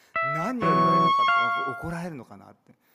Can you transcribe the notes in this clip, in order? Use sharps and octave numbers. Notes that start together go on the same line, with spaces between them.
E5
E3 F#3 C#6
F5